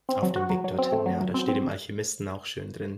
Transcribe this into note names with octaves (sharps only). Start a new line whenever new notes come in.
C4
F#3
F#4
F#3
F#3
C4
A3
F#3
F#3
C4
C4